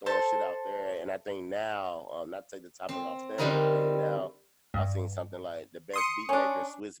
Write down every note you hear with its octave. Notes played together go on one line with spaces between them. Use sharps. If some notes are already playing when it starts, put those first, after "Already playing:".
A4 C5 A5
C4
D3 G3 C4 D#4 E4 A#4
G2
C6 D#6 C#7
C#4 D4